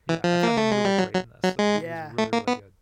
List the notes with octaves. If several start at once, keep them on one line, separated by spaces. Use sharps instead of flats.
E3
F3
A#3
A3
G#3
G3
F#3
F#3
F#3
G#3
A3
A#3
B3